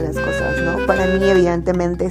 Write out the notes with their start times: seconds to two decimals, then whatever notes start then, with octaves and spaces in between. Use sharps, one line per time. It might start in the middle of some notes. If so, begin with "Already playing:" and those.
Already playing: E4 G4
0.15 A3 C5
0.27 C#5
0.39 C5
0.57 C4
0.76 B4
0.87 C5
0.99 G4 C#5
1.20 C#5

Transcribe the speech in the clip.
las cosas, ¿no? Para mí, evidentemente,